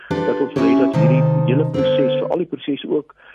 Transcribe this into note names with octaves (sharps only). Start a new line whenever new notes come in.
D4 F4 G4 A4 B4 D5
C#4 D#4 E4 F#4 G4 C#5
C3 D#3 D#4 A5
D3 B3 C4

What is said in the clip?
dat ons wil hê dat hierdie hele proses, vir al die prosesse ook